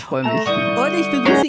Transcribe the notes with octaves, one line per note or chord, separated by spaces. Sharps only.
A3 A#5 E7
D3 G3 E4 C#6 D#6 G6
D2 G#2 F#3 G#3 A3 C#4 G6 A#6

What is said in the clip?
freue mich. Und ich begrüße